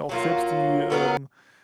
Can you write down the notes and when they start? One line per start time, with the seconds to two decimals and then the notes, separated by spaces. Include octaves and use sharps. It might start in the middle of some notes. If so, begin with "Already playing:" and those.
0.09 F#3 A#3 F4
0.90 F#3 B3 D#4 A#4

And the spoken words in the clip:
Auch selbst die ähm,